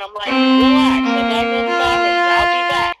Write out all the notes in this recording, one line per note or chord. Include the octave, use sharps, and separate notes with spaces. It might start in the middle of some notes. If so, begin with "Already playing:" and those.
C4
A#3
F4